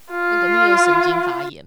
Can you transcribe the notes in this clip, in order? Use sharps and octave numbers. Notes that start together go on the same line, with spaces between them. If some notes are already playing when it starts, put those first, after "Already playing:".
F4